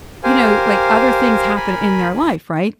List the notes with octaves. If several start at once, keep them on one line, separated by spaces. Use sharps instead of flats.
G4 A#4 C5 F5 G#5
A#4 G#5 B5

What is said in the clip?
you know, like other things happen in their life, right?